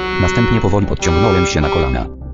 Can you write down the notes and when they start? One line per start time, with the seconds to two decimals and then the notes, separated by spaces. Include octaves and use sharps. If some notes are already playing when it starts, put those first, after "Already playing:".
Already playing: F#3
1.02 G3
1.62 G3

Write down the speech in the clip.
Następnie powoli podciągnąłem się na kolana.